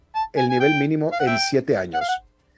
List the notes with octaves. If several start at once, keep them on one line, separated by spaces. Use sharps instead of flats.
A5
G#5
G#5
G5
F5
F#5
E5 G5
F#5
F5
F#5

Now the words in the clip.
el nivel mínimo en siete años.